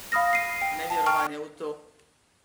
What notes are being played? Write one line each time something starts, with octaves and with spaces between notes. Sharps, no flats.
F5 B5 D#6 F6 A#6
C7 D#7
G5
A5
G5 A#5 C#6 F6